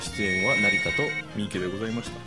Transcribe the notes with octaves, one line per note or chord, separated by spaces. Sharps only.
A#6 C#7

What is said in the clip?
出演は成田と三池でございました。